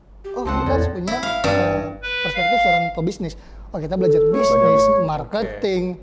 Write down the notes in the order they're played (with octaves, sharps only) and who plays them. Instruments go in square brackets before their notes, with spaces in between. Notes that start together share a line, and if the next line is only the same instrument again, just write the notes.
[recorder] G4
[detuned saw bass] C#2 [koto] F3 C4 F#5 [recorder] A5
[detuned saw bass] E2 [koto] A2 [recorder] D5
[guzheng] E4
F5
G2
[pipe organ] B4
F5
[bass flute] A4
[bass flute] A3 [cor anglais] C#5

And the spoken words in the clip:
oh kita harus punya eh, perspektif seorang pebisnis. Oh kita belajar bisnis, bisnis, marketing.